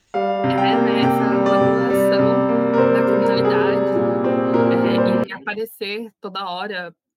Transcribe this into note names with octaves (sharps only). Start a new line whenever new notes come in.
G3 F5
C3
G5
A#3
C3 G5
G3
D5
C3
G3
C3
A#3
A#4
C3 C5
G3
A#4
C3
G#4
G3
A#2
C4
A#2 A#4
G3
C5